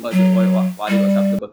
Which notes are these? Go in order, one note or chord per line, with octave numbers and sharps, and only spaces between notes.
F#3
G3